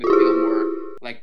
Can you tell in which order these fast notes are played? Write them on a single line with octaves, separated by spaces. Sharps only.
F4 G4 E4 G#4